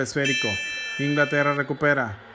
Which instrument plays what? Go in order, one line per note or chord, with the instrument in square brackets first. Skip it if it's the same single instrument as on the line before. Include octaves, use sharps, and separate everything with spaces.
[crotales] A6 D7 E7 G7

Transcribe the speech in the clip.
esférico. Inglaterra recupera.